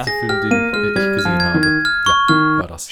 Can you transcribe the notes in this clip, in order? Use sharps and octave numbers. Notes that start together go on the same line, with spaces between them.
G#4 A#6
G4 F6
A#3 D#7
G#3 F6
G3 G#6
F6
F3
G#6
D#3
G#6
F6
C#6
D#3 F6